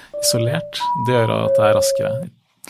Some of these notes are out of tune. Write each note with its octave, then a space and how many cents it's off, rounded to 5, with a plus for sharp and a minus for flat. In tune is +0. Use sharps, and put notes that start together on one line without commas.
D5 +5
B5 -30
C#5 -30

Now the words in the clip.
isolert. Det gjør at det er raskere.